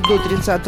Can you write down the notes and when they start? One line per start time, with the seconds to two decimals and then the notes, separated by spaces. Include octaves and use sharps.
0.04 C6
0.11 F#5
0.17 F#4